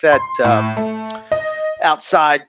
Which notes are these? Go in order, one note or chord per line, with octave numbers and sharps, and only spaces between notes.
C6
A2
A3
D#5